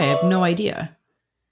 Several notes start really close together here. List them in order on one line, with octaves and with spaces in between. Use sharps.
C#6 B4 E5 D5